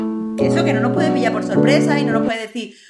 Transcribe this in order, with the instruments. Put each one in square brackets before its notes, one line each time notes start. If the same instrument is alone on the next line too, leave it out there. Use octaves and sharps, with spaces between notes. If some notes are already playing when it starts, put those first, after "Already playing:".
Already playing: [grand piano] A3 E4 A4
B2 G#3 C#4
F#3 B3 D4 F#4
D3 A3 D4 F#4 B4
A3 D4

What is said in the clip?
eso, que no nos puede pillar por sorpresa y no nos puede decir,